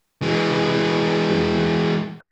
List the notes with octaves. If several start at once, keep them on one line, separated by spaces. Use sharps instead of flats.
E3 G#3